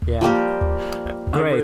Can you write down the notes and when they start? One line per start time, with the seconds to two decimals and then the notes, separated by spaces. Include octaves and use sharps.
0.21 F3 G3 A#3 G4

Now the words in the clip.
Yeah. I Great.